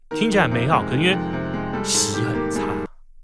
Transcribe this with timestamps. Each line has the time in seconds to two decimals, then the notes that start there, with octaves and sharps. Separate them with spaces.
0.11 D#3 A#4
0.32 F2
0.51 C3
0.73 G#3
0.93 D#3
1.12 F2
1.33 C3
1.54 G#3
1.73 G3 A4
1.94 G#2 A4
2.14 D#3 G4
2.34 A#3 G4
2.55 G3 G#4